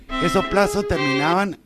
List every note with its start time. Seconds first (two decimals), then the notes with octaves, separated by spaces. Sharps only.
0.10 C4 E5
0.47 G#4
0.94 G4 C5